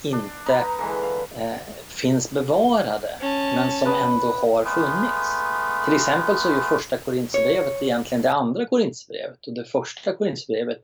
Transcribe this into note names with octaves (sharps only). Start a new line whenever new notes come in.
D4
D#4 B4 A#5
D3 E3 G#3
F5
C#4 A5
B4 D#6
G#3 A3 B3 G#4
C#5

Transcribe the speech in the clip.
inte eh, finns bevarade men som ändå har funnits. Till exempel så är ju första Korinthierbrevet egentligen det andra Korinthierbrevet och det första Korinthierbrevet